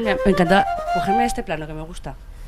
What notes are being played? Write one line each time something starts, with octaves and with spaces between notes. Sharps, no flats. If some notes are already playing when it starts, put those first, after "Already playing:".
C5
C5
D5
F5
G5
F5
D#5
F5
G5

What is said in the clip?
Me, me encanta cogerme este plano que me gusta.